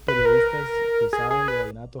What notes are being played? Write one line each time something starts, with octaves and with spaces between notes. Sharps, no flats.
B4
A#4
G#4
G#4
B4